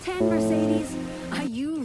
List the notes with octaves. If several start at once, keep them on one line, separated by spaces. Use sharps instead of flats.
A2 F3 C4 D#4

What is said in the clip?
10, Mercedes. Are you